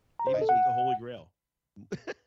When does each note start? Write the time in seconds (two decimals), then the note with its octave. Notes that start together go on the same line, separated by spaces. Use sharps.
0.19 A#5
0.27 C5
0.34 D#5
0.42 A4
0.49 F#5